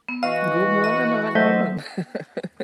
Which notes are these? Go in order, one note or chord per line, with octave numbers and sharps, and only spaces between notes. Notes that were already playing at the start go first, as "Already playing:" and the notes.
B3
E3 F#4 D#5 F5
D#5
F#3 A3 C5 D#5 E5 G6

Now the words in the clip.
God morgen og velkommen.